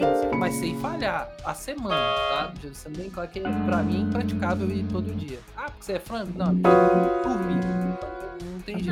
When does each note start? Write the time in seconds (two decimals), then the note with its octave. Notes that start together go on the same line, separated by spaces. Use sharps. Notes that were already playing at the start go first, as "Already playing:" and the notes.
0.01 D4 G4 A4 A#4 C5 F5
0.32 A#2 C#3 B5 C#7
1.06 D5
1.90 G#4 C#5 D#5 F5
3.45 F#2 G#3 A3 D4 F#5
6.64 F4 F#4 B4 C#5 D#6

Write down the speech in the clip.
Babies de academia. Mas sem falhar. A semana, tá? Já sendo bem claro que pra mim é impraticável ir todo dia. Ah, porque você é frango? Não, porque dormir. Então não, tem jeito.